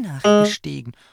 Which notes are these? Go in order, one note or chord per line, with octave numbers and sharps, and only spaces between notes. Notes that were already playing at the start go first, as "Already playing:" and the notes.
G#3